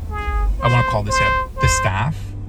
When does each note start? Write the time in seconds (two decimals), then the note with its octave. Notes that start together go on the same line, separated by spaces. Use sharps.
0.10 G#4
0.60 C5
1.08 C5
1.57 C5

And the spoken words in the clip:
I want to call this out. The staff